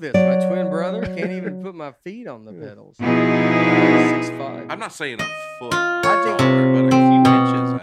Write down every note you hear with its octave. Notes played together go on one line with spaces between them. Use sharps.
F#3 D5
B2 F3 B3 D#4 E4 G#4
D#5
F4
C#5
C3
C4
B2